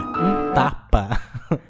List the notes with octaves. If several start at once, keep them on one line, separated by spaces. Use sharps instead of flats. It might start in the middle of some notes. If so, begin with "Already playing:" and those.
Already playing: D#6
D3 E6
F#3 B3